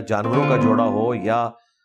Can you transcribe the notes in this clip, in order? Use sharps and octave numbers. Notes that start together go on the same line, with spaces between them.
C4
D3
F4
C4
B3